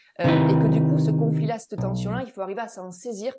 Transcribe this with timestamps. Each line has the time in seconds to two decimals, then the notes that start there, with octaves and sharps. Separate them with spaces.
0.24 C3 D#3 D#4 E4 B4
1.78 B1